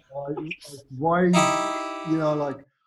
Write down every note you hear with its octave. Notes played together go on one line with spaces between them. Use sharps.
D#4 E4 G4 D#5